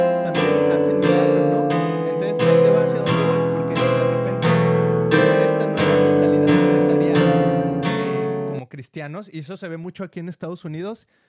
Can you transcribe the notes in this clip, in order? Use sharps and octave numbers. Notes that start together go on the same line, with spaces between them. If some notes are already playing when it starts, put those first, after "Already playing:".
Already playing: F3 G#3 C4 E4
F#2 D3 F#3 B3 D4
D3 F3 A#3 C#4
E3 G#3 B3
C3 E3 G#3 B3
E2 B2 G#3 C#4 E4
B2 G#3 C4 E4
E2 B2 F#3 A3
D#3 G3 C4 E4 G4
G2 D3 F#3 B3 E4
F2 D3 F#3 B3
E2 C#3 F3
C#3 F#3 A3